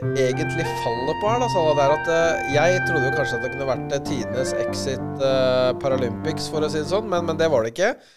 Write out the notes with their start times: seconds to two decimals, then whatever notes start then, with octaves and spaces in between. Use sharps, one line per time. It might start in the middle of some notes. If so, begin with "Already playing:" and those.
0.02 C3 G4
0.33 F2 G5
0.65 A#3 A#5
0.96 F2
1.27 C3
1.57 F2
1.88 A#3 G5
2.20 F2
2.51 C3
2.82 F2
3.12 A#3
3.44 F2
3.74 D3
4.06 G2
4.21 D5
4.33 F3 C5
4.47 D5
4.68 G2
4.98 D3
5.30 G2
5.61 F3
5.92 G2
6.23 D3
6.54 G2
6.84 F3
7.17 G2